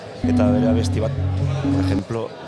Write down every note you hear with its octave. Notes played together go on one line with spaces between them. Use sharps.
F#2 B3
C#3
F#2
C#3
F#2
C#3
F#2 C#4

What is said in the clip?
eta bere abesti bat, por ejemplo,